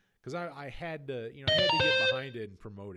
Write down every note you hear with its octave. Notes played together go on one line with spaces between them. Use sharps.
D#5
D5
A#5
C5